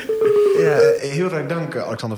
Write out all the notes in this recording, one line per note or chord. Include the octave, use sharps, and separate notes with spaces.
A4
A4
G#4
G#4
G4
G#4
A4
A#4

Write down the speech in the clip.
Ja. Uh, heel erg dank, Alexander.